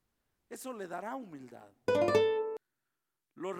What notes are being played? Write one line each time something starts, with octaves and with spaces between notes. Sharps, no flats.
B4
D4
F4
D5
A4